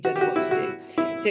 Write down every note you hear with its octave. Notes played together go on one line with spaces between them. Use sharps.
F#4
G4
F#4
E4
F#4
E4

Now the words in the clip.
don't know what to do. So